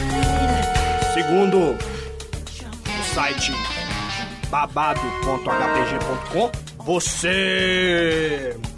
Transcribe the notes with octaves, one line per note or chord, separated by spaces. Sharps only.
A4 A#4 F#5
G#3
F#4
C#4
F#5
C5
D4
G#2
G3
D#5 F#5
F#4 C6
A3 A#3 D#4 A#4 C5 A#5
G2 G#3 A#4
D#5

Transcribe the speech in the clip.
Segundo o site babado.hpg.com, você.